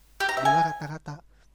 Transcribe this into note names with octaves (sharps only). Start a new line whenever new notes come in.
G4
A#5
E5
G#5